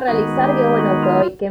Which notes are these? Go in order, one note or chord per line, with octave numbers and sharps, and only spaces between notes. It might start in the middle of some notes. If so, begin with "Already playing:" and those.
D#3 G#3 B3 D#4 F#4
G4
F#4
F4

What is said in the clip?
realizar, que bueno, que